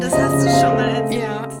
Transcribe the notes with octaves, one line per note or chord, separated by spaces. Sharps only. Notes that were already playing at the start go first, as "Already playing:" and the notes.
Already playing: F3 C4
C#3 D#5
C#3
F5
C4 D#5
A3